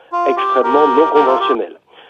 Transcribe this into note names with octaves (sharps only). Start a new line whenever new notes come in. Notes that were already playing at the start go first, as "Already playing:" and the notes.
F4
G4
G4 A#4
G4 A#4
F4 A4
G4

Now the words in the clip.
extrêmement non conventionnelle euh,